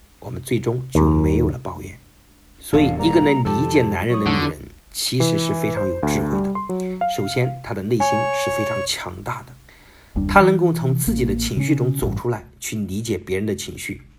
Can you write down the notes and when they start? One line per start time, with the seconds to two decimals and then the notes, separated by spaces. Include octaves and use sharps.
0.95 D#2
2.73 E1 E2 A2 D4 F5
2.99 G3 A#3 A#5
3.45 F2 F3 G4 A4 A5
4.10 F#3 C#6 D#6
4.26 E2 D3
5.20 E3
5.77 C5
6.03 D2
6.33 G3
6.55 C6
6.69 F#3
7.01 F5
8.00 C#5 G#5
10.16 F#1 D#2 G3 D4
10.40 E3
11.07 A1 A#3
11.57 C#3 C#4
12.02 A1 G2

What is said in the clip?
我们最终就没有了抱怨。所以，一个能理解男人的女人，其实是非常有智慧的。首先，她的内心是非常强大的，她能够从自己的情绪中走出来，去理解别人的情绪。